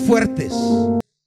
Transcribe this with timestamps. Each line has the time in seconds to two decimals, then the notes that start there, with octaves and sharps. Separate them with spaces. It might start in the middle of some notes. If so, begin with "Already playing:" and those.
Already playing: C4
0.50 A#3
0.61 A#3
0.70 A3